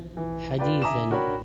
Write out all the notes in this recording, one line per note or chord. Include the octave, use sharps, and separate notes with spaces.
E3
F4 B4 D5 G5
E5 G#5 A#5 D6 D#6 E7
D4 F#4 A#4 C#5 G5 B5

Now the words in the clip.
حديثا